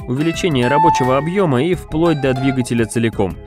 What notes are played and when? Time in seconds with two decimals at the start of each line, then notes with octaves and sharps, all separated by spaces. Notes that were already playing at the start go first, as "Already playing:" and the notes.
0.20 E5
0.62 A5
0.95 F#4
2.05 G5
2.36 F5